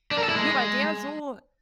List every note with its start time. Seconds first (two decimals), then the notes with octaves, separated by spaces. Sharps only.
0.11 D4
0.17 A#4
0.23 A4
0.29 E4
0.35 G#3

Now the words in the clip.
nur weil der so